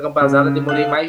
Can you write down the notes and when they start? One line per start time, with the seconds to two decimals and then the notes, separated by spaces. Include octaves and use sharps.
0.21 C#3
0.69 A4 F5 F#6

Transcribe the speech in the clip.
Campazada, demorei mais